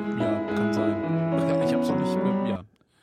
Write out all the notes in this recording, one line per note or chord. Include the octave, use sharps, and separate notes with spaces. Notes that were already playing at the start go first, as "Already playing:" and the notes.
Already playing: G#3 E4
E4
G#3
E4
E3
C#4
B3
F#3
G3